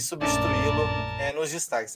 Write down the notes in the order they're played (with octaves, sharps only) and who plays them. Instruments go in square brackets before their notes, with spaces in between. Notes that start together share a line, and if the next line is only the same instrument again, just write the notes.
[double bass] A#1 F#2 [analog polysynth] A3 C#4 D4 [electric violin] A#4 A5 [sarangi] D5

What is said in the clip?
substituí-lo é, nos destaques.